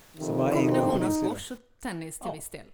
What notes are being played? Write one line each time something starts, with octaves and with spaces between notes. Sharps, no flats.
F2 C3 D#3
C4
D#4